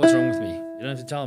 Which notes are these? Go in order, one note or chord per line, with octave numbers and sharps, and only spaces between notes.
E4